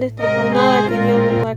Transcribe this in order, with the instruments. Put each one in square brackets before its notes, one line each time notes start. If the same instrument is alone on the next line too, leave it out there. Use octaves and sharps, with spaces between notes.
[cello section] C3 G#3 C4 A#4 D#5
G#4 C5
A#2 G#3 C4 F4 A#4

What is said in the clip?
de esta jornada que Dios nos ha